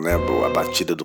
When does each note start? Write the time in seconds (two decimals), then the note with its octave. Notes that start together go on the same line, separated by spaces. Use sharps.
0.10 E2 B2 C5